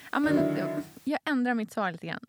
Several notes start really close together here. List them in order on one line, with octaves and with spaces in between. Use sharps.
D4 D#3 F#3 D3 E4